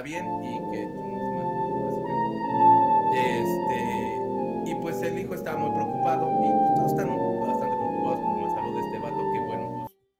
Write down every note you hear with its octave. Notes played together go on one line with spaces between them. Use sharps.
A2 F3 A3 D4 A5
G#2 D#3 F#3 B3 A5
B2 G3 C4
D2 C3 F3
C#2 C3 E3 G#3 C#4
C#2 C3 E3 A3 A#5
A#2 F3 A3 C#4 A5
G2 D#3 G3 C4 A5
F2 C#3 F3 A3 C#4 A#5
E2 B2 G3 A#3 A5
A#2 G3 C4
C2 C3 F3 A3 D4 G#5
B2 G3 B3
C#2 B2 F#3 A#3
A2 F#3 A#3 D4 G#5
C3 D#3 F#3 G5
G#2 F3 A3 D4
D2 C3 D#3 F#3
A#2 F#3 A#3 C#4 A5
B2 G#3 B3 A5
G#2 F3 A#3 C#4 G#5
G#2 F3 G#3 A5
D#2 C#3 F3 G#3 A#5
D#2 D3 G3 A5
B2 F#3 A#3 D4